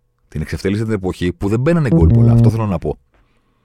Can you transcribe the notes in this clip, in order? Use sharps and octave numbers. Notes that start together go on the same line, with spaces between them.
E3
E2
A#2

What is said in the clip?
Την εξευτέλιζε την εποχή που δεν μπαίνανε γκολ πολλά. Αυτό θέλω να πω.